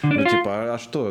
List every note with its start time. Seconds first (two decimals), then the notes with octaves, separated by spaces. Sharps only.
0.04 D3
0.11 D4
0.18 C#4
0.25 F4